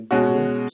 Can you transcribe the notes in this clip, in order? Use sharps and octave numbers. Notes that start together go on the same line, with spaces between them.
B2 G#3 C#4 F#4